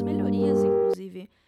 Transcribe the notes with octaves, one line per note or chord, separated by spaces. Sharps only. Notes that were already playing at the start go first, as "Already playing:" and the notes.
Already playing: G2 G3 A#3
G4 A#4